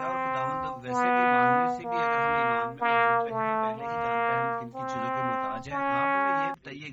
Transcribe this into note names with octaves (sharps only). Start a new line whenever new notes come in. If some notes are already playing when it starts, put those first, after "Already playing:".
Already playing: C4
B3
A#3
A#3
A3
A#3
C4
C#4